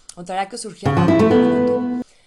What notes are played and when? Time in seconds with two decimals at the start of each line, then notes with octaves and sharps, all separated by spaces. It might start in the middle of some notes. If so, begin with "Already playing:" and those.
0.85 C#3
0.97 F3
1.08 E4
1.19 A3
1.31 B3